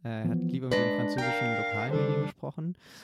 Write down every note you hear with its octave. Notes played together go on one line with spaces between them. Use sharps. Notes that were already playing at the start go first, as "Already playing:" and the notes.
E3 F3 B3
G#3 D4 B4 D5 A#6
A#4 F5 G5 A#5
C#3 G3 D4 A4 C5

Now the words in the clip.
Er hat lieber mit den französischen Lokalmedien gesprochen.